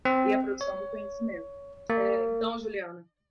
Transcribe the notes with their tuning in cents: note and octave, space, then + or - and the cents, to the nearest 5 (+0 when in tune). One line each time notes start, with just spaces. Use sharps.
C4 -5
C#5 +20
A#3 -30